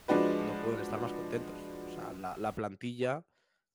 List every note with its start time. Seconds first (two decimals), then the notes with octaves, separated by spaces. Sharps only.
0.08 F3 G#3 D4 F#4 B4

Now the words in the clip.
No pueden estar más contentos. O sea, la, la plantilla